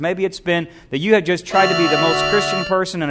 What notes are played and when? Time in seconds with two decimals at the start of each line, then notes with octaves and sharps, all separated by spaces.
1.52 D2 F#4 D5 E5 F6